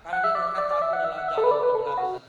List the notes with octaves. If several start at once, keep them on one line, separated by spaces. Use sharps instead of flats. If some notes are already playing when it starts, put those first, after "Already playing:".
F#5
E5
D5
E5
D5
D5
E5
F#5
E5
F#5
E5
A4
B4
D5
B4
A4
B4
F#4